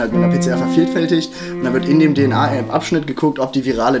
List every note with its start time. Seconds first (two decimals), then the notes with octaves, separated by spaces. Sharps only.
0.13 F3
0.49 C4
1.33 F3
2.16 A2